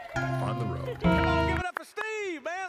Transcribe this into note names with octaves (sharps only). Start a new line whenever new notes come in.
C3 F4 G5 F6 G#6
D#2 G#2 C3 F3 E4 A#4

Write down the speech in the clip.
on the road. Come on, give it up for Steve, man.